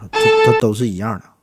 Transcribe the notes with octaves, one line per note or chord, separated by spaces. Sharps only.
A4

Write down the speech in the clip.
它它都是一样的，